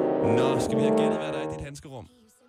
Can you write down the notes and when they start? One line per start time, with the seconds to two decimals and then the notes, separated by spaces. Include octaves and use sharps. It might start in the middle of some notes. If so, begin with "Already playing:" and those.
Already playing: D2 C3 D#3 F#3
0.20 A#3
0.68 D#2 D#3 G3 A3